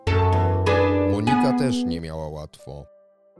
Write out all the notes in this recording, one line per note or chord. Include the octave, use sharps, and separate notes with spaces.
F#2 A4
E2
D4 G#4 B4
B3 G#4